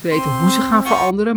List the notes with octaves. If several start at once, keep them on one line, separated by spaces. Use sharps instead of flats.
C3 C4 C6
F3 F4 F#5 C6 C#6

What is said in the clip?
weten hoe ze gaan veranderen.